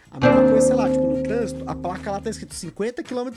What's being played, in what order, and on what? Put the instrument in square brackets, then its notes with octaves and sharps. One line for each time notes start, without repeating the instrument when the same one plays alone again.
[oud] D#2 C4 D4